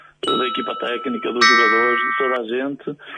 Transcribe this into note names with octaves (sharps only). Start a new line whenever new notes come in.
E6 F#7
D6 E6 G6 A#6 B6 C#7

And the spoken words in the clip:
da equipa técnica, dos jogadores, de toda a gente,